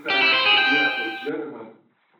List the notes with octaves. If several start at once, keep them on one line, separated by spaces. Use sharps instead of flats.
G4
E4
C5
G#4
G5